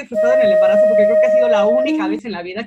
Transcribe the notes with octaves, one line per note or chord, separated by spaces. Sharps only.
D#5
D#4